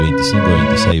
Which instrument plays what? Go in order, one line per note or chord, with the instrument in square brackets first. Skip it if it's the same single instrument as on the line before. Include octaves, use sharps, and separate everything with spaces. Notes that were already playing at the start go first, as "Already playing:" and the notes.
Already playing: [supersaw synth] B4
[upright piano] C#3
[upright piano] G#3 [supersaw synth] C#5
[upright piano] A2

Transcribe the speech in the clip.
25 o 26